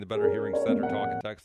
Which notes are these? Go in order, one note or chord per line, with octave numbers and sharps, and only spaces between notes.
G#4
C#4 A#4
C#5
A#3
F#5